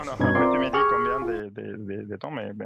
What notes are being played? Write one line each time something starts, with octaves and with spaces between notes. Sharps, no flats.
G2 B2 C#4 D#4 B4 G#6
C4 F4 A#4 D5 E5 C6
G4 G#4 C#6 F6
F4